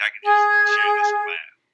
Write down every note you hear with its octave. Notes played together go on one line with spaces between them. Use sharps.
G#4